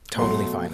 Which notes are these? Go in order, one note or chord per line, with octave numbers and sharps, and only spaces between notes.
B2 F#3 A3 C6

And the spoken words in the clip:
totally fine